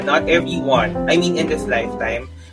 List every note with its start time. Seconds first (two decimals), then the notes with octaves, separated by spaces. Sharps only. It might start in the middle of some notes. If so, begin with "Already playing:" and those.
Already playing: G3
0.10 D4
0.31 C3
0.53 C3
0.74 F3
0.95 C4
1.17 F4
1.38 G2
1.59 G#3
1.82 B3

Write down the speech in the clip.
Not everyone, I mean in this lifetime,